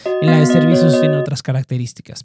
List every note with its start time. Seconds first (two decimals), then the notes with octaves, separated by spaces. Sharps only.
0.06 F#4 D#5
0.28 B3 F5
0.49 B3 D#5
0.71 F#4 C#5
0.93 F#4 D#5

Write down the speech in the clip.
y la de servicios tiene otras características.